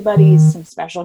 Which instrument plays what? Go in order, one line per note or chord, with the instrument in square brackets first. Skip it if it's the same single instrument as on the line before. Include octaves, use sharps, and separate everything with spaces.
[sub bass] D#3